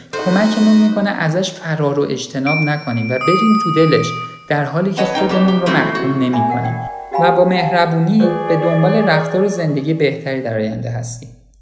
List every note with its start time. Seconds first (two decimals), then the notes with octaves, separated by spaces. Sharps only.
0.13 D#4 F#4 A4 B4 C5 D#5
2.47 D7
3.21 D#6
4.97 B4 C#5 D#5 F#5 G#5 A5
5.15 G#2 D#4 G5
5.29 F2 E3 G4 A5
5.48 G4
5.66 F3 G#3 A3 C4 E4 F#4
5.95 F#4
6.33 D5 E5 G#5 B5 D6
6.50 A#4 F#5
6.63 D5 G5
7.11 F#4 G4 D#5 F5 G#5 B5
7.57 F5 F#5 A5 A#5
8.20 F4 G#4 B4 C5 D5 C#6